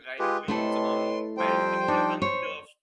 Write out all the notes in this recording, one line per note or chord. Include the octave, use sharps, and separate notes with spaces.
G#3 F4 G4 B4
C3 A3 E4 A4 B4 C#5 D#5 C6
F2 F3 G3 C5 G5
D4 D#4
C5 C#5